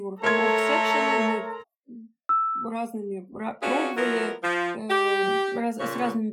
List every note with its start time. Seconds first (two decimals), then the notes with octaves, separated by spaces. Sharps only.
0.23 A3 A4 A#4 C#5 A#5 C6 G#6
2.29 E6
3.62 B3 C#4 D4 F4 F#4 G#4
3.97 F3 F#3 B3 E4 A#4
4.43 F3
4.90 G4
5.80 A#2 C#3 C#5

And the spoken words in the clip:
work, work section. Мы разными пробовали раз, с разными